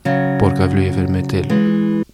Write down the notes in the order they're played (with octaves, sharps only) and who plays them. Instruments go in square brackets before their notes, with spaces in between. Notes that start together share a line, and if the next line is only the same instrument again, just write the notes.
[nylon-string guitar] C#3 F#3
E3 G#3